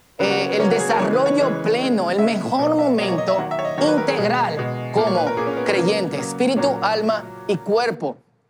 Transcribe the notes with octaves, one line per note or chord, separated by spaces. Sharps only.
C#3 F#3 A#3 B4
F#4
C#4
B3
C#3 F#3 A#3 C#4
F#4
G#4
A#4
C#3 E3 G#3 C#5
B4
C#5
C#3 E3 G#3
C#3 G#3
C#3 G#3 E5
B2 F#3 A#3
E5
B2 F#3 A#3 D#5
C#5
D#5
E5
D#3 F#3 A#3 F#5
E5
C#5
D#5
D#3 F#3 A#3 C#5
B4
A#4
G#4
B2 G#3
B2 G#3
A#2 A#3
C#5
B4
A#4
A#2 A#3 G#4
C#4
B3
B3
C#3 F#3 A#3
C#3 F#3 A#3
A#2 F#3 A#3 C#4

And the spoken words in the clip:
eh, el desarrollo pleno, el mejor momento integral como creyente, espíritu, alma y cuerpo.